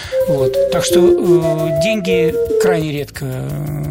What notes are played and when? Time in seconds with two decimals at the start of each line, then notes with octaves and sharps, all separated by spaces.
0.12 C5
0.26 C5
0.40 G4
0.53 C#5
0.69 C5
0.90 F4
1.26 F4
1.42 E5
1.59 E5
2.07 A#4
2.32 A#4
2.49 A4